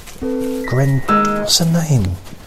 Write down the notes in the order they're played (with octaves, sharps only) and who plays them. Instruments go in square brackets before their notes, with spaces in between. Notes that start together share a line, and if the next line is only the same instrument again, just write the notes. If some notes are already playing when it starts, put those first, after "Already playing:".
[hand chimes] C4 A4 B4
A#6 B6
[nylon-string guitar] D#2 G#3 [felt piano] E6